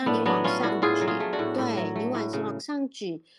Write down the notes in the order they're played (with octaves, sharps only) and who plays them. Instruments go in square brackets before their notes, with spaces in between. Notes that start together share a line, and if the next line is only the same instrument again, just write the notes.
[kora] A2 B3 D4
F#3 B3 D4
A3 C#4 F4
A2 D4 F#4
A2 F4 G#4
F#3
F4 G#4
A3
D4 F#4
A2
A2
F#3
A3
A2
C#3